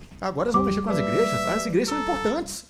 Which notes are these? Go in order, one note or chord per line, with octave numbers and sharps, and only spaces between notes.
C#2 F#2 G3 G4 D6
A#3 B4 D5 E5
A4 A#5 E6